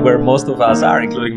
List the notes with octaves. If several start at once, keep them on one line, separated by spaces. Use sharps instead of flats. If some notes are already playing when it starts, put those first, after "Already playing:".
Already playing: D3 A3 D4
D#3 A#3 D#4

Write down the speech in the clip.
where most of us are, including